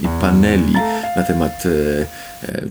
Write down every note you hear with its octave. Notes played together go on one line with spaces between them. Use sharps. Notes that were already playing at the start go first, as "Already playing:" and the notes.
E2
A3 F5 A#5 A6
F5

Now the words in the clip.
i paneli na temat e, e,